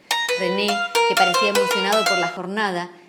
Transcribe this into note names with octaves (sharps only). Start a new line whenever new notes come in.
A#5
B4
F5
A#4
F5
C5
B4
A#4
E5
F5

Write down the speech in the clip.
René, que parecía emocionado por la jornada,